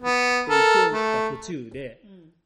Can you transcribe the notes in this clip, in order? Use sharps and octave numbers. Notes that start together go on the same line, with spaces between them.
B3
A4 A#4
A3